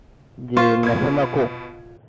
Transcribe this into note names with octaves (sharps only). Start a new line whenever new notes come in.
F4 C5 C#6 F6
B2 G#6